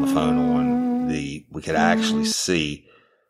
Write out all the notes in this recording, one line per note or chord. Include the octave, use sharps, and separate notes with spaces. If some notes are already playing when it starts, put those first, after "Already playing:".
Already playing: C#4
B3
A3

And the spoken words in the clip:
the phone on, the we could actually see